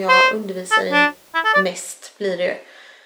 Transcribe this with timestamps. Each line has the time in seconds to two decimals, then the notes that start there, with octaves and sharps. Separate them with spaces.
0.09 C5
0.71 A4
0.93 D4
1.34 E4
1.45 A4
1.54 D5